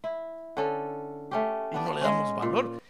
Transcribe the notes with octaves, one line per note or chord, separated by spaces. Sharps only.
E4
D3 C#4 A4
A3 C#4 G4
B3 D4
G#3 C#4
A#2